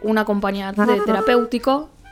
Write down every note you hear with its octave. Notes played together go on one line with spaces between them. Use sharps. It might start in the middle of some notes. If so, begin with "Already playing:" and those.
G#3
B3
G#4
A3
A4